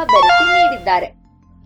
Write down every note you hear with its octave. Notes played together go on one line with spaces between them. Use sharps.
B5
C#6
A5
F5